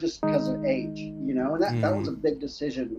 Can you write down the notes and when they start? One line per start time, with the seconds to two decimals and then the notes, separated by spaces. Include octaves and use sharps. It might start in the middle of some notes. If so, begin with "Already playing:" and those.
0.23 D#3 G#3 D#4